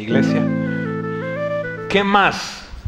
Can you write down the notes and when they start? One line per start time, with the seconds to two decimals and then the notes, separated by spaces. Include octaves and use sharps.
0.10 A2 E3 A3 C4 B4
0.29 D5
0.48 C5
0.67 B4
0.85 A4
1.03 A4
1.22 C5
1.37 D5
1.49 D5
1.64 B4
1.77 A4